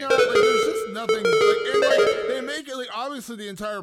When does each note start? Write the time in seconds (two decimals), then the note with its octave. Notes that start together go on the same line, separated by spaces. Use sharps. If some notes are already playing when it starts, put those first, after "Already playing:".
0.10 A#4 C5
0.18 A4 B4
0.35 G#4 A#4
0.43 A4
1.09 A4
1.25 A#4
1.33 A4
1.41 G#4 A#4
1.74 G#4
1.82 C5 D5
1.90 C#5 D#5
1.98 G#4 A#4
2.07 A4